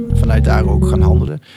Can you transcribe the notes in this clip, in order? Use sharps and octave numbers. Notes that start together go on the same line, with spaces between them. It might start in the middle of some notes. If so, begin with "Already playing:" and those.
Already playing: A#3
E1
C#2
F#3
C#2
F#3
D#2